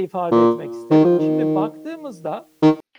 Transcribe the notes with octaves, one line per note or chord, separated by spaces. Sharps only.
A#2
D#3
F3
D#3
D#3